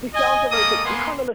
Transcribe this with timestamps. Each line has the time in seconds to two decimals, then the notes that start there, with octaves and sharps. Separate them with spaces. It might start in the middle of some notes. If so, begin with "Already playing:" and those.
0.14 D#5 G#5
0.51 G#3 A#3 A4 A#4 D#5 D#6
0.85 A#3 B3 G#5 C6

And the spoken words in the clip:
dieselfde wyse, wie gaan hulle